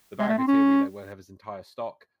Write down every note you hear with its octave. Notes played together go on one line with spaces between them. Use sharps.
G#3
A3
C4
C#4